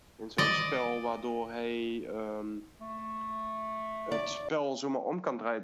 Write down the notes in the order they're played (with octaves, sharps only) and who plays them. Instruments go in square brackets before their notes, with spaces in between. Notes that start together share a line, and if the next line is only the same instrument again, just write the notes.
[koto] D5 D#5
[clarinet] A3
[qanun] D5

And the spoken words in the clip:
in zijn spel, waardoor hij um, het spel zomaar om kan draaien.